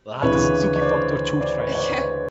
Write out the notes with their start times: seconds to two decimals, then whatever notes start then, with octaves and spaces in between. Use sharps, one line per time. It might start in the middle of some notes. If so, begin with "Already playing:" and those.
0.22 D2 C#3 E3 B4 C#5
0.76 C#5
0.81 C5 D5
1.41 C5 D5
1.59 B4 C#5
1.75 C#5
1.79 C5 D5
1.99 B4 C#5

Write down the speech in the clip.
Hát az a cuki faktor csúcsra jár. Igen.